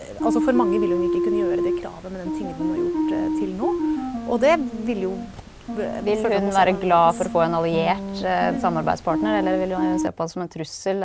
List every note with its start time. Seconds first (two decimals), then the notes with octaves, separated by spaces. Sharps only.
0.20 D#4
0.54 F4
2.25 D#4
2.43 C4
2.59 D#4
2.77 F4
2.94 D#4
3.62 F4
3.79 D#4
3.96 C4
4.14 A#3
5.68 A#3
6.36 G3
7.04 A#3
7.72 G3
8.41 A#3
9.10 D#4
9.77 D#4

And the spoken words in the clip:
altså For mange vil hun ikke kunne gjøre det kravet med den tyngden hun har gjort uh, til nå. Og det vil jo vil hun være glad for å få en alliert eh, mm. samarbeidspartner, eller vil hun se på ham som en trussel?